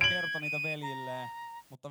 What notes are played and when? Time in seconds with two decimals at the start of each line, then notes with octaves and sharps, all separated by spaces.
0.01 G#6 D7 F#7
0.42 D#7
0.83 A#5